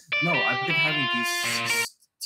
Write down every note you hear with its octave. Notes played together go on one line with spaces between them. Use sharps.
D5
G4
E4
F4
A#2
A#4